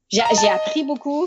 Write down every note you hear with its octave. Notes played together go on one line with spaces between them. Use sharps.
F5
A#5
D#5
A5
D#5